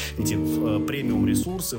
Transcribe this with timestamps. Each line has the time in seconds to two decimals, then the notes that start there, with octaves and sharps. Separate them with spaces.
0.19 D#2
1.01 G1